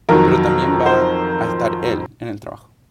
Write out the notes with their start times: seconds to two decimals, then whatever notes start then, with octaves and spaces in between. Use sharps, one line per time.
0.09 F2 D#3 F#3 A#4
0.86 C5